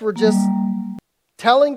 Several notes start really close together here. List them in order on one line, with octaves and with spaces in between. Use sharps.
A#3 F#3 G3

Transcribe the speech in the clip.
were just telling